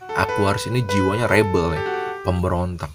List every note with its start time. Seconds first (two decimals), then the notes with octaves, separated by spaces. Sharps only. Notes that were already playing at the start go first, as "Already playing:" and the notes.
Already playing: F#4
0.09 A4
0.29 B4
0.89 B4
1.29 A4
1.68 A4
1.76 G4
1.86 F#4
1.94 G4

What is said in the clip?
Aquarius ini jiwanya rebel ya, pemberontak.